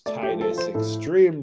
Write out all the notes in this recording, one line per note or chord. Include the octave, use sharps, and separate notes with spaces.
A3 D5
G4
F3
A4
F3
C5
A2 A4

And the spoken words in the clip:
Titus, Extreme